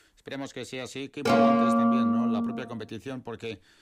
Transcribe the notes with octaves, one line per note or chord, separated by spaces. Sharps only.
A#3 C#4 F4